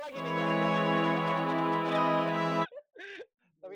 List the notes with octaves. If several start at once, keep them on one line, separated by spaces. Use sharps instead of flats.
E3 G#3 C4 E4 C#5
D#5
E5